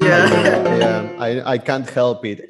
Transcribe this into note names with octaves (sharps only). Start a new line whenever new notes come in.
D#3
F#3
F3
F#3
F#3
F3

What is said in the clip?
Yeah. I know, yeah, I, I can't help it.